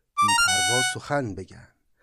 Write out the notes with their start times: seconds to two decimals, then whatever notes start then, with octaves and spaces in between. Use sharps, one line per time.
0.18 D6
0.28 A#5
0.38 F6
0.48 F#5